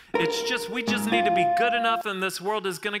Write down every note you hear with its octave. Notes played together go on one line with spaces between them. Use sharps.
A#4
G#2
F4